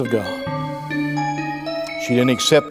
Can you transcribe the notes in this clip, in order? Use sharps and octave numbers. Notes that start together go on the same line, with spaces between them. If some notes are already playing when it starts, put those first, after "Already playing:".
C4
C#5
D3
D4
G#5
D#4
E5
C#7
D#6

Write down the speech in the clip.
of God. She didn't accept